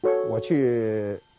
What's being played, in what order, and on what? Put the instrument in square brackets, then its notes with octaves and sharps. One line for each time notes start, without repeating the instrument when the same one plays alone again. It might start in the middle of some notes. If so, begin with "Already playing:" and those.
[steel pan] F#4 A4 C#5 C#6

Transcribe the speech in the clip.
我去